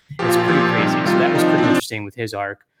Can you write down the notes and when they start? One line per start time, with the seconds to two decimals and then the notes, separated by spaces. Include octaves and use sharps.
0.19 A#2 F3 G4
0.29 F4
0.39 F4
0.48 A#2 F3 G4
0.77 C3 D#3 G3
1.05 C3 D#3 G3 F4
1.34 C3 F3 D#4
1.58 C4
1.64 F3 D4